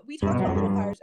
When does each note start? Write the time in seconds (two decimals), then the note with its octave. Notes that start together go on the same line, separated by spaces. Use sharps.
0.23 G2
0.31 B2
0.39 F#3
0.47 F2
0.55 G2